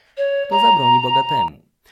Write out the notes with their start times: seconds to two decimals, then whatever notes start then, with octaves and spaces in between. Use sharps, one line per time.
0.17 C#5
0.51 A#5